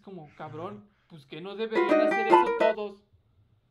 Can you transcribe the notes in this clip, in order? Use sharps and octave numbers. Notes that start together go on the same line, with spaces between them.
F4 F#4 B4
D4 D#4 F#4 D#5
G4
F4 B4 A5 B5
A#4
B4 D#5 E5